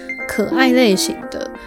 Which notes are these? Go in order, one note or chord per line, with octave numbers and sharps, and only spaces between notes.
C7
E4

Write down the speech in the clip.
可爱类型的，